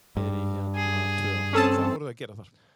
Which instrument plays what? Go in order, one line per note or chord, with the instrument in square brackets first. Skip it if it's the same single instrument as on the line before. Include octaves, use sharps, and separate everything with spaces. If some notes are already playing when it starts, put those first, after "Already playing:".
[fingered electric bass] G2
[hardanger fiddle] G#4
[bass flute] C4 [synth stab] C#4 A4 A5